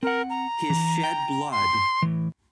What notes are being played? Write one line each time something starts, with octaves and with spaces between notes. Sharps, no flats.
C4 A#4 F#5
A#5
E3
G5
C6
A2 E3